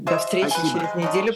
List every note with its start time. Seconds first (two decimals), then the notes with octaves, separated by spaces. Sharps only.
0.07 G#4 C5 D#5 E5
0.51 B4 G#5
0.79 C3 G#3
1.02 D3 C#4 D#4